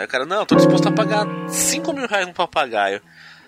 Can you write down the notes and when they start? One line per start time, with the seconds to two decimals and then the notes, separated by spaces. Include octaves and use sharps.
0.51 D#3 F3 C#4 C5 C#5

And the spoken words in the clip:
Aí o cara, não, tô disposto a pagar 5 mil reais num papagaio.